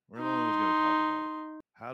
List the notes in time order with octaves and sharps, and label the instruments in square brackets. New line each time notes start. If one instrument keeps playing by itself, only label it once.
[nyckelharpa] D#4 C6